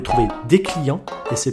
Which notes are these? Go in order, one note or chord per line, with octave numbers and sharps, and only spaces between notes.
E5 F#5 G#5
D#4 F4
C#5 F#5
F3 C#5
A4 C#5 D5